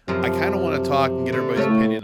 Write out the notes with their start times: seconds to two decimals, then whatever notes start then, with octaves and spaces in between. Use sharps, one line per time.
0.08 F#2 C3 F3
1.32 D3
1.56 C#3 A3 C#5
1.70 A2